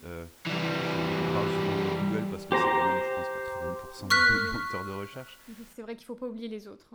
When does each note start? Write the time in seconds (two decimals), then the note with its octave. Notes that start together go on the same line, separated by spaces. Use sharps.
0.47 E3 G3
2.52 G4 C5 A#5
4.10 C#6 F6 F#6 B6